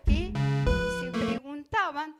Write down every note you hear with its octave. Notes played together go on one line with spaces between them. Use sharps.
G#3
C#3
F3 B4
A3 A#3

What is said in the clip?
que se preguntaban